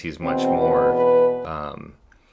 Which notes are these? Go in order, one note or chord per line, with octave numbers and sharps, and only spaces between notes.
E2 B2 C4
B4
B4